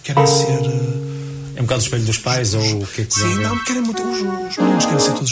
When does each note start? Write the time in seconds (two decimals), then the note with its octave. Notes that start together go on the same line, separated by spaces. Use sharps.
0.17 C#3 A4 A#4 F5 B5
3.13 C#6 E6 G6 B6
3.93 F#4
4.57 A#3 C4 D4 D#4 G#4